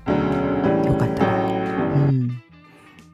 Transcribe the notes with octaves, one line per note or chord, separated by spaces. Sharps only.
E1 D2 C#3 F#3 C#4
A2 E3 G3 C#4
A1 A2 F#3 A3
G1 F#2 C#3 E3 G3